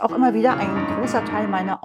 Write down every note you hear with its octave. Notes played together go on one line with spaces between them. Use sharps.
E3
C#3
G#2
G2
G#2
A#2
G#2
G2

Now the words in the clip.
auch immer wieder ein großer Teil meiner